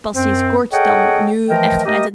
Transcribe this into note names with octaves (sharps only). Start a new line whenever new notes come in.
F#2 C4
G#4 A4 C#5 D#5 F#5 G5
E3 F3 A3 A#4 D#5 G5
A3 G4 A#4 D#5